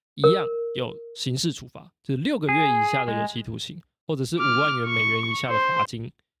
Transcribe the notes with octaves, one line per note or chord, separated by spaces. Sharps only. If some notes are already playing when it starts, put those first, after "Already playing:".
A#4
G#4
G#3
D6 F6
C#6
C5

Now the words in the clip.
一样有刑事处罚，就是六个月以下的有期徒刑，或者是五万元美元以下的罚金，